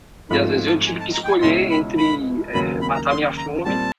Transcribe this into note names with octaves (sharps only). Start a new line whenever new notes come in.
G#2 F3 A3 C4 F4 B5
A5
G#5
A5
A#5
G5
G#5
C#2 B2 G#3 C#4 E4 C6
B5
B5
D#2 C#3 F#3 A#3 B5
B5
A#5
C6
A#5
A#2 G3 C4 A5